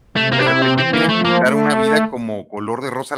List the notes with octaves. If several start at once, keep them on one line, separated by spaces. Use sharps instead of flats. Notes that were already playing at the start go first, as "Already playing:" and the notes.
C3 A3
A#3
D4
E4
C4
E3 C4
A#3
F3 A3
A#3
A3